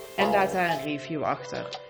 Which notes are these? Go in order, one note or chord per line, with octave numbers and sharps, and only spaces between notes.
C#2 C#3 G#3 C#4
G#5